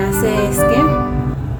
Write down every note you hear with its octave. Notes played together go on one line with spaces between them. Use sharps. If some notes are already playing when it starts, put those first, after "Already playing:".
Already playing: G3
D4
B3
C5
D3 D5
B3